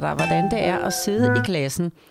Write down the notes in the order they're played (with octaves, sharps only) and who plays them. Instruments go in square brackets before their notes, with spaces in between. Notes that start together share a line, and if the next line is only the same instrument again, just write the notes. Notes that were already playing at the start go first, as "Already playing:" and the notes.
[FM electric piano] E3 [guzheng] A4 G5 A5
[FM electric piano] F4 F#5 [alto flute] C5
[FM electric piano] A2 [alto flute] B3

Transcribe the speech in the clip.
dig, hvordan det er at sidde i klassen,